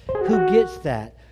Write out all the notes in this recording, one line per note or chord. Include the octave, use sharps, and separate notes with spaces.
C5
G#4
F#4
G4
F#4